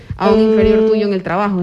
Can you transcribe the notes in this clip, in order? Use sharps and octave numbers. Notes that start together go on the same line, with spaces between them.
A3